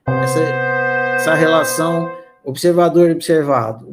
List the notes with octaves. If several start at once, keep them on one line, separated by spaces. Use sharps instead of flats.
C3 B3 C5